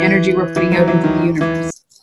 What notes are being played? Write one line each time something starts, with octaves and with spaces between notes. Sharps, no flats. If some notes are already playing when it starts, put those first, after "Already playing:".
Already playing: E3
E3
F#3
E3
D#3
E3